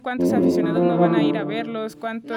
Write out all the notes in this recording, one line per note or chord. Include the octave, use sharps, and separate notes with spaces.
F2
A2
G2
F2
F2
E3
F3
E3
F3
E3
D3